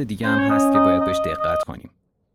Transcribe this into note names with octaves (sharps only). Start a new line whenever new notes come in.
C#4 C5
C#5
D#5
D#5
D#5
D#5